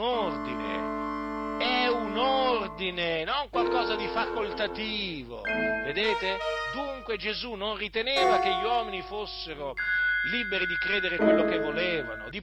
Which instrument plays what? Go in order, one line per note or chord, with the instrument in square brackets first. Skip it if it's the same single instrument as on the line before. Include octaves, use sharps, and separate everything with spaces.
[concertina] A3 D4 C6
[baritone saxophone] F2 [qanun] F4 A#4
[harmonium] E2 A3 [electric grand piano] G6 C7 D#7
[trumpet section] A#4
D#5
[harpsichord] F4 F#4
[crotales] F#6 G#6 C7
[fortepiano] A3 E4 D#5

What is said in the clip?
ordine, è un ordine, non qualcosa di facoltativo. Vedete? Dunque Gesù non riteneva che gli uomini fossero liberi di credere quello che volevano, di